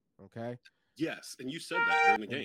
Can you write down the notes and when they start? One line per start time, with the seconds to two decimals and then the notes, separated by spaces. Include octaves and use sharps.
1.74 A#4
1.90 G5